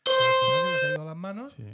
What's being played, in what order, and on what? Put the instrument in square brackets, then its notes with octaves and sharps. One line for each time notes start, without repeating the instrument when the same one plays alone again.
[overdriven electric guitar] C5